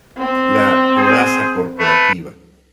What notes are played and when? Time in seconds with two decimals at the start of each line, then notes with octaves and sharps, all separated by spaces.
0.18 C4
0.95 G#4 C5
1.78 A3 B4